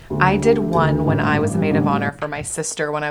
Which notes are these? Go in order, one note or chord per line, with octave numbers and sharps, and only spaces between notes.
D2
D3
G4
A3
D2
D3
A1
G2
D4
G3
A1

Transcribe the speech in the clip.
I did one when I was a maid of honor for my sister when I